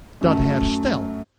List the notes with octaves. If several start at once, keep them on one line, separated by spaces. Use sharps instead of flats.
F#2 F#3 A3